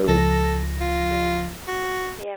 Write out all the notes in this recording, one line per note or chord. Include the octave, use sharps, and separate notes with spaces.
C#2 F3 A4 A#6
F4
F#4